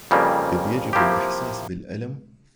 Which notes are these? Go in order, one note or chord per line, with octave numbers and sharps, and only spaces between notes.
F2 C#3 G3 A#3
C3 F3 A#3 E4 G4